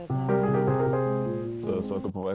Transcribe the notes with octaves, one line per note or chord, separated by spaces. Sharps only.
C3
G3 G4 A#4
C3 G#4
G4 A#4
C3 G#4 C5
G4 A#4
C3
G#4 C5
G#3
A#2
A#2
G#3
C4